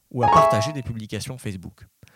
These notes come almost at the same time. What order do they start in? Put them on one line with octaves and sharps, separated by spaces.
G#5 A#5 C#6 E5